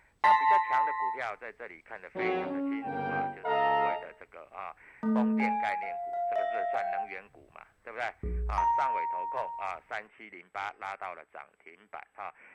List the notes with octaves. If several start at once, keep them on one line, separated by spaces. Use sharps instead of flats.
A5 C6 A#6 B6
A#1 F2 D#3 F#3
C#4
G1 C#3 A#3 G5
C#2 A4 D#5 F5 A#5
A3
G#5
F5
F5
E5
F5
G5
A#1
A#5